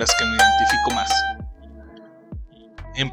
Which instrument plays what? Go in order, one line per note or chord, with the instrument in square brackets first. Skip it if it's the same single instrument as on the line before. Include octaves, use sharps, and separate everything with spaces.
[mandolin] F5
G5
G#5
G5
G5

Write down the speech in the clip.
las que me identifico más. En